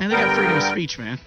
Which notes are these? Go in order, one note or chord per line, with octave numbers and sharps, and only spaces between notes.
G2 D3 G3 B3 A#4 G5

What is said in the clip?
And they got freedom of speech, man.